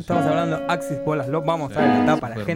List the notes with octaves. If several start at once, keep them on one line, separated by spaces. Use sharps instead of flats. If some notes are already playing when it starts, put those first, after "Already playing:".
C#4 F5
A#3 B3 D#4 G#4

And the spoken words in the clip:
Estamos hablando Axis Bolas Love. Vamos a ver la tapa la gente.